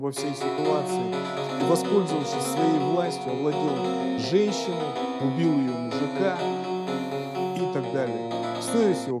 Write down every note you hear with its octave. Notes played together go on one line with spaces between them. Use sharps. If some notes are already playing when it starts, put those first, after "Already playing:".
C#3 F4 G4
C#3 E4 F#4
F#4
F#3 D#4 F4
F#3
C#3 D4 E4
D4 E4
C#3 C#4 D#4
C4 D4
F#3 A#3 C4
F#3 B3
C#3 B3
A#3
C#3 B3
A#3 C4
F#3 B3 C#4
F#3
C#3
C#3
F#3 A#3
B3
F#3
A#3 C4
C3
C3
E3 A#3
A#3
E3
B3
C3 B3 C#4
C3
E3
E3
C#3 C4 D4
C#3
D4
F#3 C#4 D#4
F#3
C#3 C4 D4
C#3
F#3
F#3
A#2
A#2
F3 C#4 D#4
D4 E4
F3 C#4 D#4
C4 D4
A#2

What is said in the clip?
во всей ситуации, воспользовавшись своей властью, овладел женщиной, убил ее мужика и так далее. Совесть его,